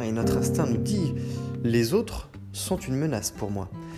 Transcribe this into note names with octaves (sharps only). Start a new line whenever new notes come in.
F#2 C3 G3 A#3